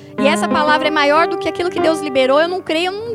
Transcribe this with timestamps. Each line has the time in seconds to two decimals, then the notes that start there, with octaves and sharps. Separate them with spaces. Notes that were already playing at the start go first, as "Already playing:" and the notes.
0.18 G#3
0.51 C4
0.67 C4
0.84 G4
1.16 G4
1.78 F4
1.81 G4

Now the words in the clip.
e essa palavra é maior do que aquilo que Deus liberou, eu não creio num